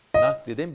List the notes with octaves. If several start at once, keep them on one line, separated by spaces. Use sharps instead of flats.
D#5